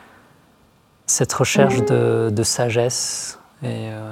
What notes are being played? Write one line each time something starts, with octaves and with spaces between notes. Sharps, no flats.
G#3
G3
G4
C4
G#4